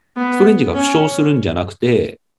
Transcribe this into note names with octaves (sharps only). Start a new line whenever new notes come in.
B3
C#4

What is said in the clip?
ストレンジが負傷するんじゃなくて、